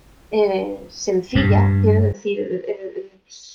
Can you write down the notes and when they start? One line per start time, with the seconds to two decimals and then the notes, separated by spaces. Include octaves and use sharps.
1.35 G2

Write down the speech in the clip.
eh, sencilla, quiero decir, eh,